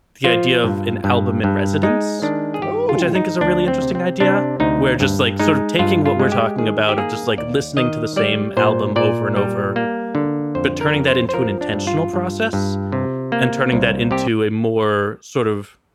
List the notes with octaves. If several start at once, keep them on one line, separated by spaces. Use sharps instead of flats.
F3 F4
G2
G2
G2
G#3 D#4
D#3 D4
G#4
G2 G4
F4
G#3
D#4
D2 D4
C4
C3
C4
C3 D4
D2 D#4
G2
G#3 D#4
G2 F4
F4
G#3
G4
D#3 G#4
G4
A#3 G#4
D#2 D5
D#3 D#5
G3 D5
A#2 C5
A#2 D5
G3
A#3
D3
F2 C5
A#4
F2
C5
C5
F3 A#4
D4
G2
F4
G2
G2
C3
A#3
C2
C3 G4